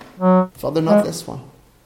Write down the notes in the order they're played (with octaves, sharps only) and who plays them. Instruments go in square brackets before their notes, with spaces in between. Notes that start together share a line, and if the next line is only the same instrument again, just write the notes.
[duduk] F#3
G#3